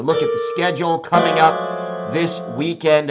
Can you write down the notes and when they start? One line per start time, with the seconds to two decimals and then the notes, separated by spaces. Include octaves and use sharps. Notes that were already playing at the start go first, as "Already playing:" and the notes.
0.09 A4 A#4 D5
1.14 F3 F#3 G#3 A3 B4 D5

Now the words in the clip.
look at the schedule coming up this weekend,